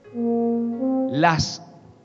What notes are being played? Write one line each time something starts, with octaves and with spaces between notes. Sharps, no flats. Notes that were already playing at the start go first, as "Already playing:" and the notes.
A#3
C4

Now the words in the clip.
las